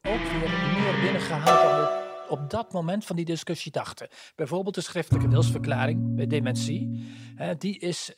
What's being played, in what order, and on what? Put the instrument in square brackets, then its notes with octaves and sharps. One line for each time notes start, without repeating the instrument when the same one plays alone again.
[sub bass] D#1 [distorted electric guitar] E3 F3
[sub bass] F3 [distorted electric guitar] G3
[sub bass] C#3 [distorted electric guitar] G3 A#4
[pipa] F#4 D5 E5
[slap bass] A#2 C#4